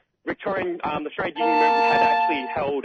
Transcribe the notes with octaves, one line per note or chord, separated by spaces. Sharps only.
A#3 A5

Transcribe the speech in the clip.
Victorian, um, the trade union movement had actually held